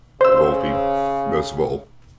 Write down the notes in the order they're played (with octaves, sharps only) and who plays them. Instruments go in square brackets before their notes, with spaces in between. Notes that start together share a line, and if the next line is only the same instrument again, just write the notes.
[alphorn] C#3 [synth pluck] C5 E6